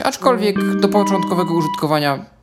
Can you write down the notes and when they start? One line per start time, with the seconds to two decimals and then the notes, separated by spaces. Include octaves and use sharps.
0.21 F#3
0.56 G3 D#4 G4
0.94 B5